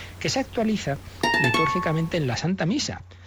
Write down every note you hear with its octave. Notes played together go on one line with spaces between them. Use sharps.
A#5
A5
A5
C#6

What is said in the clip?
que se actualiza litúrgicamente en la Santa Misa.